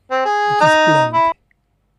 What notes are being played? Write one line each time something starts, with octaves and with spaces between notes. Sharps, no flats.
C4
G#4
D#4
E4